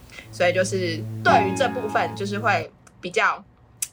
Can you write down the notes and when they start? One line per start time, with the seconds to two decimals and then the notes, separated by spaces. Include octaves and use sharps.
0.19 A2
1.28 F#2 G#5